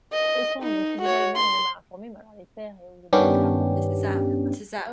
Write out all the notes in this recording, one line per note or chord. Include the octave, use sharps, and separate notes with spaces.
D#5
D#4
F#4 C#5
C6
G2 D#3 B3 C#4 D4 G4